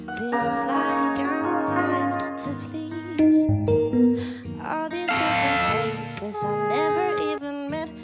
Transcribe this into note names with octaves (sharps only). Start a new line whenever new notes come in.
F#5
C#3 A#3 A#5
C#3 D#4 G#4 C#5
F#4
C#3 F4 C#6
F4 D#5
D#4
G#2
A#4
B3
A4 F5
G#4